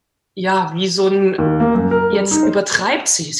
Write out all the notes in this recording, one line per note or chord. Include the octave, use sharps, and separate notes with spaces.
D#2
A#3
F#2
A#4
G3
D#4
C5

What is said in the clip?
ja, wie so ein, jetzt übertreibt sie es.